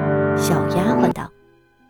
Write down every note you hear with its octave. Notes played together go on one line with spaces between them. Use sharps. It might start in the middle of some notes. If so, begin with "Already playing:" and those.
Already playing: A1 G2 D3 A3
B2 A3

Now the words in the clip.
小丫鬟道